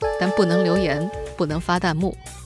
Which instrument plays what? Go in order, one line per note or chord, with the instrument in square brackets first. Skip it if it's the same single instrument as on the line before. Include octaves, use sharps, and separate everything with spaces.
[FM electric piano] A4 G#5 [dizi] D5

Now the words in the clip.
但不能留言，不能发弹幕。